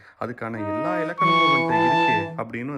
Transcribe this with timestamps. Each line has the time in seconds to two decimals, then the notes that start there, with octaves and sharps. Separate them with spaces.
0.56 D#4
1.20 E3 C#6
1.71 A5